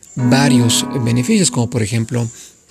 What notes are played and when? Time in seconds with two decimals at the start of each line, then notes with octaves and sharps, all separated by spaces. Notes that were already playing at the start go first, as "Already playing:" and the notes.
0.18 G#2 B3
0.43 B3
0.55 G#2
0.68 C#3 C#4